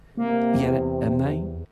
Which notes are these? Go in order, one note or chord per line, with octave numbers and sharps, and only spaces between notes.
C3 A#3
E2